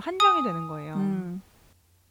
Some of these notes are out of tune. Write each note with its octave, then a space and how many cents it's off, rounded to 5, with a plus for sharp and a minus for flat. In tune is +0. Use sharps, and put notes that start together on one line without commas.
G#5 +0 D#6 +0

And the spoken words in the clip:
한정이 되는 거예요. 음.